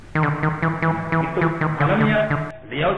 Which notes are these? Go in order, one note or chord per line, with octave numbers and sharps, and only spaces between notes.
D#3
D3
D#3
E3
E3
E3
E3
D#3
D3
D3
D3